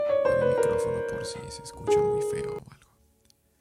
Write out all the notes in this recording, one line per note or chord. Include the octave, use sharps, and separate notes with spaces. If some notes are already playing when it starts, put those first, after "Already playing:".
Already playing: D5
C#5
C5
B4
A#4
G#4